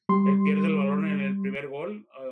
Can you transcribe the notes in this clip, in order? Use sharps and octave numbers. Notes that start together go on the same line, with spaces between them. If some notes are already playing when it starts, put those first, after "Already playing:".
G3 C6